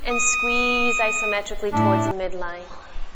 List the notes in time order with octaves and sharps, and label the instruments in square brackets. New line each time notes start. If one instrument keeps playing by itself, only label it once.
[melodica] D#6
[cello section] A2 E4 [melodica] D4